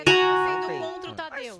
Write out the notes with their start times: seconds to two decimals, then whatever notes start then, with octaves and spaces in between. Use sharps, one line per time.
0.07 F#4 G#5 A#5